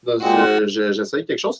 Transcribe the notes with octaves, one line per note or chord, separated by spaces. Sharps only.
A#2 G#3 C4 F#4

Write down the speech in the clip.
Je, je- j'essaye quelque chose.